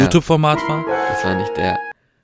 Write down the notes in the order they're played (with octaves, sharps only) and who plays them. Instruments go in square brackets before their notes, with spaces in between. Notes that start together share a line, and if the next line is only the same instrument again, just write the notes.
[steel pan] E4 B5 C6 [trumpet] A#4
[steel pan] A4 C5 F#5 [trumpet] G#5
[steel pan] A#4 A#5
[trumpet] G#5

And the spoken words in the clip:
YouTube-Format war. Das war nicht der.